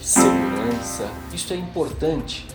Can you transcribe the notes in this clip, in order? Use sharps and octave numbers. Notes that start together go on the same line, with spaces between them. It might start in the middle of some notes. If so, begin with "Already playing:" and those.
F2 G3 C4 A4 E6